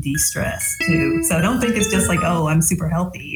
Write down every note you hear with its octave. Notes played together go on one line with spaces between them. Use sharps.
G#6
G#6
C#7
E4
G6
A3
A4
A#3
D#6